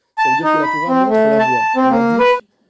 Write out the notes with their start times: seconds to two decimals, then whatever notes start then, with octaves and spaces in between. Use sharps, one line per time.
0.18 A5
0.43 D#4
0.63 B5
0.88 C4
1.09 A3
1.39 A5
1.76 C4
1.90 A#3
2.19 B4